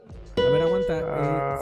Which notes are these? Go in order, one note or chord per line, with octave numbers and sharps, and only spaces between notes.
B4